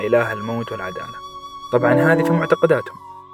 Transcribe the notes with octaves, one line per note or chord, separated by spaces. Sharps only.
E3 D4